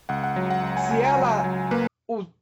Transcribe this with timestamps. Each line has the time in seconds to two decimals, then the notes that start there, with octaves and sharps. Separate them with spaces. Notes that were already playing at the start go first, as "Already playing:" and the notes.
0.09 C#2 F#5
0.24 F#5
0.36 F#3
0.50 F#5
0.63 C#2
0.77 G#5
0.91 C#2 G#5
1.05 A#5
1.17 F#3 G#5
1.44 F#3
1.71 A#3 B4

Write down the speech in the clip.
Se ela o